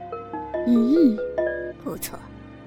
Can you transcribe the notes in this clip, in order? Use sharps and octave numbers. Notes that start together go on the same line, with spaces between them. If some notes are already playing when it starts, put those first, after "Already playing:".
Already playing: F5
A#4
D#4
F4 D#5
G#4
B4
B4
F4 D#5
D5